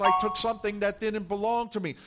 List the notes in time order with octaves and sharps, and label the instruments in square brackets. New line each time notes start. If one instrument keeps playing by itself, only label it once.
[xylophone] F#5 A#5 C#6